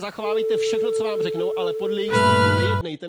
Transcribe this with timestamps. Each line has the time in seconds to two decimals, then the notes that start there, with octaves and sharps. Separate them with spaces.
0.20 A4
2.10 G2 A#2 A3 B4 B5 F6